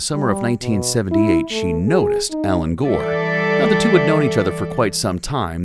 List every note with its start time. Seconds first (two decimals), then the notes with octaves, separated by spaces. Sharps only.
0.14 G3
0.62 B2
1.12 E4
1.51 A3
1.88 G#4
2.31 D#4
2.84 E3 G3 A4 D5 E5